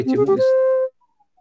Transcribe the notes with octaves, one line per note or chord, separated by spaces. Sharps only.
C4
G#4
G4
C5